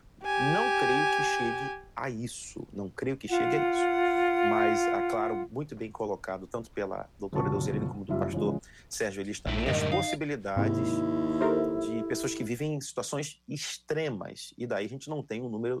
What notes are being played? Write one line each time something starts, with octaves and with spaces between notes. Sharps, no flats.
G4 G#5
F4 F#5
G1 C#2 B2 F#3 A5 C#6
F#1 G3 F4 E5
A1 C#3 F3 G#3
A#1 A#2 E4
F#2 A2 D3 D#3 G3 A#3
D#4 F5
D#2 G#2 C3 E4
G4 A4 A#4 C5 E5